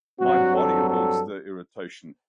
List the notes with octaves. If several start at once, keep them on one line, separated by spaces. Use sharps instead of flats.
G2 F#3 C4 F#4
A4
A4